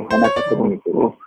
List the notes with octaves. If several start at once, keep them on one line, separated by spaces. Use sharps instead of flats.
C5
C#5
D5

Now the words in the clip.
त्यांना कसं.